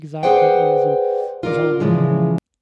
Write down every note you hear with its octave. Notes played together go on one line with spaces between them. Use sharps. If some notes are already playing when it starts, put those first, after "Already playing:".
G#4 B4 C5 D5 F#5 G5
F4 A#4 D5
C#3 E3 F3 G#3